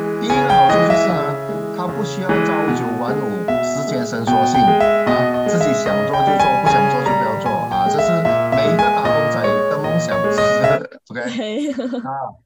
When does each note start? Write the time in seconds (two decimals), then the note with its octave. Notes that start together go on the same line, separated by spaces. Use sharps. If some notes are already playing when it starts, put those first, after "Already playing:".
Already playing: E3 G#3
0.29 C#3 G#5
0.50 G5
0.69 E3 G#3 D#5
0.90 E5
1.10 C#3 E5
1.49 E3 G#3
1.89 C#3
2.29 E3 G#3
2.68 B2
3.08 G#3
3.48 B2 E5
3.87 G#3
4.27 B2 G5
4.55 G5
4.68 G#3
4.80 E5
5.06 B2 D#5
5.34 D#5
5.46 G#3
5.61 E5
5.86 C#3 D#5
6.14 G5
6.27 G3
6.40 G#5
6.66 C#3 G#5
7.06 G3 A#5
7.45 A#2 G#5
7.72 G5
7.86 G#3
7.99 E5
8.25 A#2 E5
8.52 E5
8.65 G#3
8.79 G#5
9.04 A#2 D#5
9.44 G#3 C#5
9.84 A#2 D#5
10.11 C#5
10.24 G#3
10.38 D#5
10.63 C#3 E5